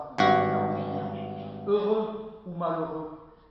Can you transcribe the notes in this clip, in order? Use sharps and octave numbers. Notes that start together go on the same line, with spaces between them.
G#1 G2 F#4